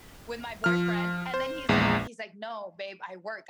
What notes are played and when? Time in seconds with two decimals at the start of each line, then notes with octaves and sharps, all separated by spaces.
0.64 F3 F6
1.34 C5
1.69 A#1 E2 G#3